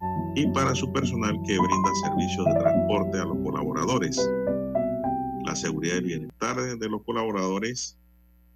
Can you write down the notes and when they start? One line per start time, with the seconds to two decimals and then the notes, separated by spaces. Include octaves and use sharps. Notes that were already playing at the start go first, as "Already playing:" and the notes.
Already playing: F#2 A5
0.16 E3
0.45 F#2
0.73 G3
1.02 F#2
1.30 E3
1.59 F#2 B5
1.72 C6
1.84 G3 B5
2.03 G5
2.16 F#2
2.46 E3 E5
2.55 D5
2.65 E5
2.75 F#2
3.04 G3
3.31 C2
3.60 B2
3.89 C2
4.17 G3 B4
4.47 C2 D5
4.75 B2 E5
5.04 C2 G5
5.33 G3
5.62 C2
5.90 B2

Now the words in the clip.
y para su personal que brinda servicios de transporte a los colaboradores. La seguridad y bienestar de los colaboradores,